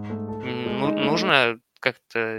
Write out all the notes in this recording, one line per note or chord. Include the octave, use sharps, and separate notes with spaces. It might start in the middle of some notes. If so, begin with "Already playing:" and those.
Already playing: G#2
A3
A4
A4
G#3
D#4
A3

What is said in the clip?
Ну, нужно как-то,